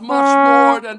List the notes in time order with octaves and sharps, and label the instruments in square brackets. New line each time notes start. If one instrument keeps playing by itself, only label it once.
[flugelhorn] C#4